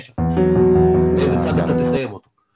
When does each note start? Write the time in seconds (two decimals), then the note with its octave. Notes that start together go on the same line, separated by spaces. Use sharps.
0.18 E2
0.37 F#3
0.56 B2
0.75 E2
0.94 E2
1.13 F#3
1.32 B2
1.51 E2
1.69 B3